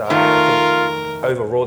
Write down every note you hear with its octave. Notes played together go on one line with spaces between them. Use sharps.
D#3 A3 F4 A#4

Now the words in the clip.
Uh, I think overall